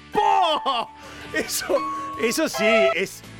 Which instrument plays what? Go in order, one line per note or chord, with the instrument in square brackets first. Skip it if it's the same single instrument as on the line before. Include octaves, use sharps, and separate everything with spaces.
[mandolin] G5 A5 A#5
D#4 C#6
[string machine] E5 [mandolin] G5 G#5 C6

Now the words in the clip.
¡Po! Eso, eso sí, es,